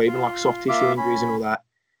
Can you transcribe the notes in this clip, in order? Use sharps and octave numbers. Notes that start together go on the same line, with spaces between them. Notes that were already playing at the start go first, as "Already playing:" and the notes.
F4
A#3 F4 E5 D6
C#4 B5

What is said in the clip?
Even like soft tissue injuries and all that.